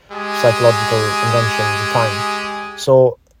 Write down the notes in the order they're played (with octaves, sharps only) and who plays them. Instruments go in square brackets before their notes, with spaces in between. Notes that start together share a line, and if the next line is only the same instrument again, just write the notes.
[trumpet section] G#3 G4 G#5 D#6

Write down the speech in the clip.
psychological inventions of time. So,